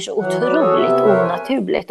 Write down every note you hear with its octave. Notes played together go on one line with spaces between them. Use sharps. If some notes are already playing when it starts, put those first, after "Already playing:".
E3 F#3 F#5
F#3 B4 D5
F#4 G#4 A4 C#5
C3 B3 E5
A4 A#4 C5 C#5 E5 F#5
G#5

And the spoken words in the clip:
så otroligt onaturligt